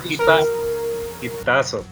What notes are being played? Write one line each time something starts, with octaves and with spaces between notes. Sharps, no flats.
A#4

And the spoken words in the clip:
te